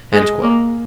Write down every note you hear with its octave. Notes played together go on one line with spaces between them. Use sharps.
G#3
A#3